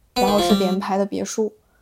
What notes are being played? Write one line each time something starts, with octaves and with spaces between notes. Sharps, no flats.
B3
D#3
F3
G3